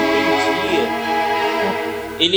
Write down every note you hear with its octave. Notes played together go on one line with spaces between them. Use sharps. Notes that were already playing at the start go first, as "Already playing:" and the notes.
Already playing: C#4 E4 G#4
F#5
A#3 E4 G#4 G#5
G#5
A#5